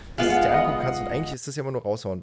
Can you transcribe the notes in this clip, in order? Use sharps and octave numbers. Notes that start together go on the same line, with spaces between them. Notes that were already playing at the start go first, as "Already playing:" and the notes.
G#3 B3 F4 F5
F#5
F5
D#5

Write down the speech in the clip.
dass du es dir angucken kannst. Und eigentlich ist das ja immer nur raushauen.